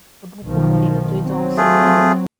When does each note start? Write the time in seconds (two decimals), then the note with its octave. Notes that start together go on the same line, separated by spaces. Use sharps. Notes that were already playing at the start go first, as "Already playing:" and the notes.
0.44 B1 D#3 F3
1.24 F#3 C4
1.57 A3 F4 G#4